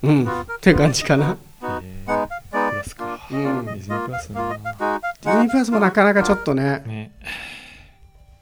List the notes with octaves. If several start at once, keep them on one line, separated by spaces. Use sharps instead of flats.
B3 F4 F#4
A#4
B3 F4 B4
D5
D#5
B3 D#4 F#4
B3 D#4 F#4
G#3 B3 D#4 F#5
F5
G#3 B3 D#4 D5
A#3 D4 F4
D#5
A#3 D4 F4 D5
D#5
A#3 F4 D#5
F5
A#3 F4 F5
D#5
F5
G#3 D#4 F#4
F5
G#3 D#4 F#4 F#5
F5
F#3 D4 F4 F5
F#4
G#4
F#3 D4 F4 A#4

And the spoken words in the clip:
うん、って感じかな。へえ。プラスか。うん、ディズニープラスな。ディズニープラスもなかなかちょっとね、ね